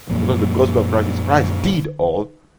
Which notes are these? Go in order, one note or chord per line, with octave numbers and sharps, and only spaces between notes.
F#2 A#2 F3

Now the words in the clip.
Because the gospel of Christ is Christ did all